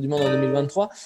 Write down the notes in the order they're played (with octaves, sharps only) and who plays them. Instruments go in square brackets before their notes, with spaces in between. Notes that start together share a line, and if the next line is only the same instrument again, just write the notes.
[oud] A4
D5
D#4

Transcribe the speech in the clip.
du monde en 2023.